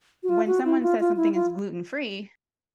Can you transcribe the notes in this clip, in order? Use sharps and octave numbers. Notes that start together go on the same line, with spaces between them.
F#4
F4
F#4
E4
F4
F4
E4
F4